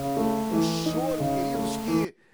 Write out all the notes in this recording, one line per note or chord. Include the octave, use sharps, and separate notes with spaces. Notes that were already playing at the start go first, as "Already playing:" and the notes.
Already playing: C#3
A3
E3
D#4
C#3
A3
E3